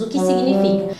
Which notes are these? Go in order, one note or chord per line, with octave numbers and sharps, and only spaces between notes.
F#3
G3